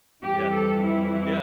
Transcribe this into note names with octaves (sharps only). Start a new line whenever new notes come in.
F2 E3 G3 C4 G4
A4
E4